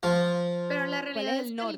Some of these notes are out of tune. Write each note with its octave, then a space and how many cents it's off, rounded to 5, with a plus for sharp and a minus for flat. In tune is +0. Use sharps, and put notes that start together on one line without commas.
F3 +0 F4 +0